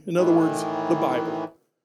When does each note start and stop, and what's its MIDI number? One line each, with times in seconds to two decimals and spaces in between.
0.14 1.44 45
0.14 1.44 51
0.14 1.44 52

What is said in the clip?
in other words, the Bible,